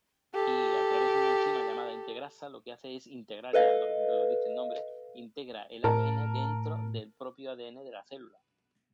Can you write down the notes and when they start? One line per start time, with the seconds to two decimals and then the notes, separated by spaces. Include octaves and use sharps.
0.34 G4 A4
3.53 A4 B4 D#5 F5
5.84 A2 A#4 A5